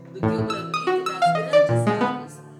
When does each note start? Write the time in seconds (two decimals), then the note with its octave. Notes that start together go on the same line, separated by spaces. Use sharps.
0.23 A2
0.38 A2
0.50 E6
0.74 D#6
0.87 F#4
1.06 E6
1.22 F5
1.35 D#5
1.53 D5
1.69 A#2
1.87 G#3
2.01 B3